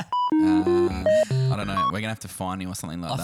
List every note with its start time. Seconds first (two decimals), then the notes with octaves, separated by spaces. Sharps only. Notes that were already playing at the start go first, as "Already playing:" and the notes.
0.13 B5
0.32 D#4
0.67 F4
0.91 D2
1.06 D#5
1.31 C3
1.62 G1
1.77 C#6